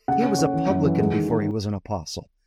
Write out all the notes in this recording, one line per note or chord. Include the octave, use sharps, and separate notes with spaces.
C#3 F#5
C#4
C#4
E3
F#2
E3
G#3
D#3
D#3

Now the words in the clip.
He was a publican before he was an apostle.